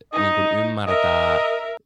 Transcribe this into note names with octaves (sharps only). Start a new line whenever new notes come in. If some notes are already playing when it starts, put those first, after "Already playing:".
D#4 D#5
A#4 D#5 E5